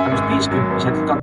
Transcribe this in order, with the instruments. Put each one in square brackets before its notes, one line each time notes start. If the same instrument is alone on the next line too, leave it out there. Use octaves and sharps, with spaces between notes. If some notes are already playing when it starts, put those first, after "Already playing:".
Already playing: [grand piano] F#2 E5 G#5
G#1
F#2
F#3
G#1
D#3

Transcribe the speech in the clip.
tämmöiset 50 jotka on